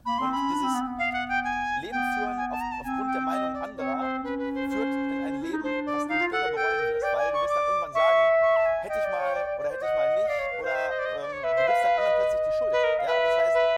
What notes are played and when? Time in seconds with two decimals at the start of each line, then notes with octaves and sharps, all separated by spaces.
0.05 A#3 B5
0.18 C4 C6
0.32 C#4 B5
0.51 D4
0.63 C4
0.74 B3
0.81 C4
0.87 B3
0.99 F5
1.13 F#5
1.29 G5
1.44 G#5
1.91 B3 G5
2.37 G#5
2.52 A5
2.61 A#5
2.72 A5
2.84 C4 G#5
3.07 G5
3.31 D#5
3.54 D5
3.77 C4 C#5
4.00 C5
4.23 C#4 B4
4.39 B4
4.55 C5
4.70 C5
5.42 E4
5.53 D#4
5.63 D4 C5
5.86 D5
6.09 D#4 F5
6.21 F4
6.32 A4 F#5
6.44 A#4
6.55 A4 G5
6.79 A#4
7.02 D5 G5
7.18 G#5
7.34 C#6
7.50 D6
7.95 E5 C#6
8.42 C#6
8.56 A5
8.66 G#5
8.89 D#5 G5
9.04 D5
9.20 C#5
9.35 D5
9.47 D5
9.59 D5
9.70 C5
9.82 D#5 F#5
10.23 F#5
10.28 D5 F5
10.39 C#5
10.52 B4
10.63 C5 F5
10.75 E5
10.90 D#5
10.99 D5
11.06 D#5
11.22 D5
11.33 C#5
11.44 B4 E5
11.56 C5
11.67 B4 F5
11.83 F5
11.98 D#5
12.72 B4
12.84 A#4
12.99 F5
13.07 B4 E5
13.54 B4